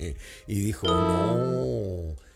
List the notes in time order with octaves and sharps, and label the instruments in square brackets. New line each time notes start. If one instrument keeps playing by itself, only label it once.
[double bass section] F3 [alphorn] E4 [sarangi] A4 [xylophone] A#4 D#6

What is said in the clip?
y dijo, no,